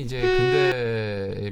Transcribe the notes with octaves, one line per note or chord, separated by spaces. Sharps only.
F#4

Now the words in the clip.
이제 근대